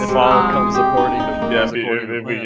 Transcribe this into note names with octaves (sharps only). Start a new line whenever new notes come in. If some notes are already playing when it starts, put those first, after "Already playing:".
Already playing: G#3
C3
G#3 D#6
G#3
G4
D#4
D#4
A#3